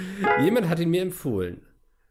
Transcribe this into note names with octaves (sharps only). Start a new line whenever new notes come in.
G#4 B4 F5